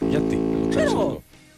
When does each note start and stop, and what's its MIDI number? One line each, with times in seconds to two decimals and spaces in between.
0.01 1.12 33